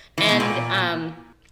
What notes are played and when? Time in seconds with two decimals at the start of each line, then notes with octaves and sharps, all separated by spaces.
0.18 E3
0.29 B2
0.40 A#2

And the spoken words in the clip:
And um